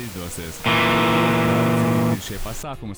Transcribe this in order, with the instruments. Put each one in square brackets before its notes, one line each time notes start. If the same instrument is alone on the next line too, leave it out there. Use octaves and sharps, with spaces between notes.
[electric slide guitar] A#2 E3